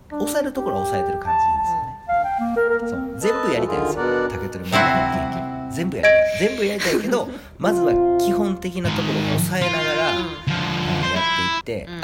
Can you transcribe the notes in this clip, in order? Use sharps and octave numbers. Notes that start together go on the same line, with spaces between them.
D4
G4
A5
A5
F5
G5
A#3
A#4
A#4
A#3
C4
A4 B4 D#5 A5
B2 E3 F3 A3 A4
D3 D#3 F4 G#4
B2 B3 D4 A#4 D5 F#5
C3 C4 E4 F#4
D#5 G#6 D7
C3 F4
G#2 D#3
F4
D3 F3
C5
E4